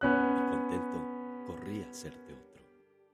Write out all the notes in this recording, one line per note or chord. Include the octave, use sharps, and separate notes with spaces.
B3 C#4 F#6